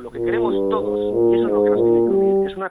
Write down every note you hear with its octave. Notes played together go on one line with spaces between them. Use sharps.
A#2
G2
G#2
A#2
G#2
A#2
G3